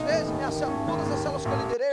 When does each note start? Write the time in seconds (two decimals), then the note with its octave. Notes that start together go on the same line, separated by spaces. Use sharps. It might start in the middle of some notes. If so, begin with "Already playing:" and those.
Already playing: B1 D#4
0.08 A2 E3
0.28 D#2
0.48 D#3
0.67 G#1 C#4
0.86 G#2 D#3
1.06 D#2
1.26 D#3
1.45 A1